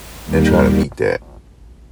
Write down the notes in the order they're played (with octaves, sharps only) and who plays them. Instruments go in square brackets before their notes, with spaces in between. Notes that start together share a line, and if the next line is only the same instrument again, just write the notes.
[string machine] D#2 D#3 G3 A#3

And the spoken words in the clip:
and try to meet that.